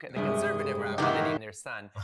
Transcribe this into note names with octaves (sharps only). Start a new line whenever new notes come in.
G2 C3 G#3
D#3 E3 D#4 E4 G4 F#5